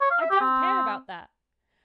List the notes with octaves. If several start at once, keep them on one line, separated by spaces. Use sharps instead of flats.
C#5
F5
E5
G4
C4